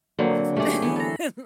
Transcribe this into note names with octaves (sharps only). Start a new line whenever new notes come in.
D3 F#3 A#3 C4
A3 G4 G#4 D5
E3 B3
A4 A#5